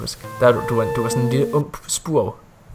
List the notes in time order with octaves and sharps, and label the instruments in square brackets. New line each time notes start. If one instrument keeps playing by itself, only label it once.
[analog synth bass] A2 [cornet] C5
[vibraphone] A#4 [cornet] A5
[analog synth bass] A#3